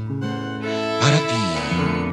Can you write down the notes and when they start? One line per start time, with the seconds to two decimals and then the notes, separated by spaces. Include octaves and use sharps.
0.22 E2 C5 F#5
0.63 E4 A4
1.53 A#2 B3 C#7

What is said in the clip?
para ti,